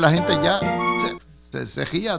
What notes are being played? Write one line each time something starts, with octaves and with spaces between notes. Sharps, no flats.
G2 D4 D5
F3 A#3 F5
C#6